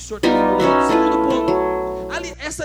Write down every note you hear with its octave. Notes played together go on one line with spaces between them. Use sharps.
G3 B3 D#4 F4
C#4 D#4 F#4 E5
A3 E4 F4 B4
A3
F#3